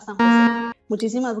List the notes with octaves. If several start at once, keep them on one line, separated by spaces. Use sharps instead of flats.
A#3